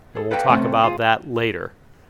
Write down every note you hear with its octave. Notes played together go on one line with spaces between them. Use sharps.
G#4 A4
A4 B4 D5 F5 G5 A#5
C3 A3 C4 C#4 A4
F4 G#4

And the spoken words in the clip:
And we'll talk about that later,